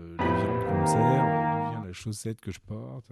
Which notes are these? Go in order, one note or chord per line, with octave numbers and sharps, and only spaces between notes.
F2 A2 C4 G4 B4 B5
D#3 A#3